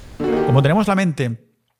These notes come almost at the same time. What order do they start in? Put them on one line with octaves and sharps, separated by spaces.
D3 F#4 A#3 D#3 G4